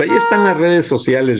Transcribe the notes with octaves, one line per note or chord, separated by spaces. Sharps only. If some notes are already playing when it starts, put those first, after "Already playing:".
A#4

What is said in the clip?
Ahí están las redes sociales.